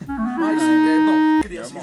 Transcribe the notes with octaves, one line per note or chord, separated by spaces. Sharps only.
C#4
A3
B3
E4
D#4
D#4